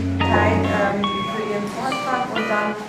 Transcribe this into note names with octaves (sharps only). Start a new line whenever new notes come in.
D#3 A3 G#4 D#5 A#5
C4 F4 C#5
C#6
D5
F4 B4 D5 D#5